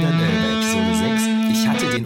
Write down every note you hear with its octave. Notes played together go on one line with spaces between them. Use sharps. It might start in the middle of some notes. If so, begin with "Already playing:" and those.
Already playing: E3
A3
B3